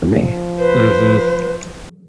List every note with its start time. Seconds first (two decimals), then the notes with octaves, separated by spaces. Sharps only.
0.22 F3
0.59 B4 C5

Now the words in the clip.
me. Mm-hmm.